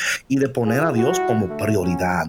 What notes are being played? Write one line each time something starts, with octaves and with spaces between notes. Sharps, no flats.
F4 G#4
G3 E4 F#4
D3 A3
D3 F#3 C#4